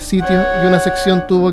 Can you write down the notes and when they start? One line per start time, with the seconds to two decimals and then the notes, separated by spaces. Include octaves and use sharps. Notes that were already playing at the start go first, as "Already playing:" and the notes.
0.20 C#5 F#5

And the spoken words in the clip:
sitio y una sección tuvo